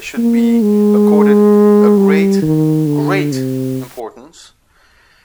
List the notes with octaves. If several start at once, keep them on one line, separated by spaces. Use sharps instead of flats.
A#3
G#3
G3
D#3
D3
C3